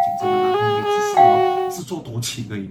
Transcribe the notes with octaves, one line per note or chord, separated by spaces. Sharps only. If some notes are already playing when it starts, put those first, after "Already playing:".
Already playing: F5 G5
F#4
G#4
G#4
F#4 F5 G5